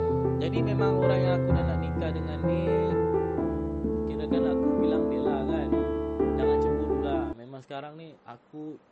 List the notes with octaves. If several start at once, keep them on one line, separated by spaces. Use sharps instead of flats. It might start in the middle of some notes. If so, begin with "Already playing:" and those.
Already playing: E2 A4
C3
G4
C3 E4
A4
C3 C5
C5
E2
E3
E3 C5
A4
E3 A4
G4
D2 E4
A3
A3 C4
D4
A3
E4
D2 G4
E4
A3 E4
D2 G4
A4
D3 A4
G4
E4